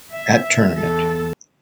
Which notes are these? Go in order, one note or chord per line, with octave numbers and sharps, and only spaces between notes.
E5
E2 A4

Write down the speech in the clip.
at tournament.